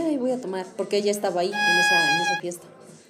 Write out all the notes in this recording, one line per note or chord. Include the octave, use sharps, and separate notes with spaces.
G#5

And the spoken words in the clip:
ay, voy a tomar, porque ella estaba ahí en esa, en esa fiesta.